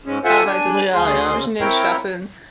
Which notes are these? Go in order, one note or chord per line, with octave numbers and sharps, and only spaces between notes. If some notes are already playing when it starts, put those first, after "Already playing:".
G#2 G#3 C#4
F4 A4 C5 E5 F#5 G#5
D4 G#5
D2 G#4 C6
C4 E4 A#4 C#5 G5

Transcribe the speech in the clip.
arbeitet Ja, äh, ja. zwischen den Staffeln.